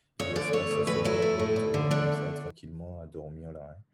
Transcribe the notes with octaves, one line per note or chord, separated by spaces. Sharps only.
D2 C#5
D3 D5
A3 C#5
D2
A2 B4
F#3 E4
A3
A2
D2
D3
A3 D4